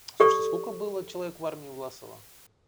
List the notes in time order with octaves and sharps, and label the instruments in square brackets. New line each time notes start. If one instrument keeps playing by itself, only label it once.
[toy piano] G4 A4 D5 C#6